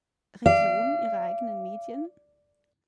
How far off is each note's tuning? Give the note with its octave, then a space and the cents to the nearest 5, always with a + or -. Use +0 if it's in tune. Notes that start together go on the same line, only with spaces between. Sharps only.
D5 +0 F5 -40